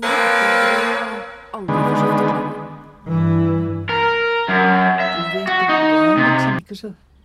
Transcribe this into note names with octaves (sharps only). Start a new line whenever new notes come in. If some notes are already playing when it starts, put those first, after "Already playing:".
F3 A#3 C4 B4 C#5 F5
D3 D#3 G#3 B3
G2 E3
A#4
F#2
E5
F#4
D#4
C3